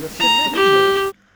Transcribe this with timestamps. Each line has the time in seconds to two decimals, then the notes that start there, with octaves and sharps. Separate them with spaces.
0.20 A#5
0.55 G4